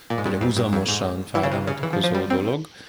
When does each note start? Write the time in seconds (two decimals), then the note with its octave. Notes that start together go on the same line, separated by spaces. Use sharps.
0.10 A#2
0.18 G#2
0.26 G2
0.41 F2
0.57 G2
0.73 F2
0.88 G#2
1.35 E3
1.43 C#3
1.52 C3
1.67 C#3
1.83 E3
1.93 F3
2.04 F3
2.15 G3
2.30 C4